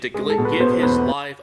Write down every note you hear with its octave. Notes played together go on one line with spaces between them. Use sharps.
G#3 G#4
A4
B2
B4
B3 C5
E2 B4